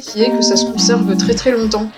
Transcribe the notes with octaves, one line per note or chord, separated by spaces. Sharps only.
A#3 B3 G4 D#5 A#5
F#3 G#3 C#4 E4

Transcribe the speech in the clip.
qui est que ça se conserve très très longtemps.